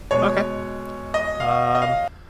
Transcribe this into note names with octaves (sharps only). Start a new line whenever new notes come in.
B2 G#3 C#5
D#5
F5
D#5
F5